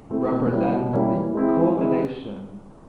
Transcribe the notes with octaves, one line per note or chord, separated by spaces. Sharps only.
A3 C4 E4
B2
G3 A#3 C#4 E4
B2
G3 A#3 C#4 E4
E3
G#3 C4 E4
E3
G#3 C4 E4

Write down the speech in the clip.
represents the culmination